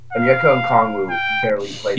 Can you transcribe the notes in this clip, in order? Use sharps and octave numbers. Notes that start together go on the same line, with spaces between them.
F5
G5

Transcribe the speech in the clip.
Onyeka Okongwu barely played.